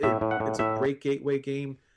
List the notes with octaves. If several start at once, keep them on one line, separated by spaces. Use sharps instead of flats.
A2 E5
A2
F#5
A2
A2 E5